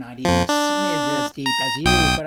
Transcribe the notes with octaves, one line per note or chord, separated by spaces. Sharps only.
F2 F3
D4
A#5
B1 G5 D#6